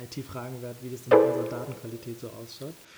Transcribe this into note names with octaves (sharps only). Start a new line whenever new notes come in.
E4 G#4 A4 B4 C5 D5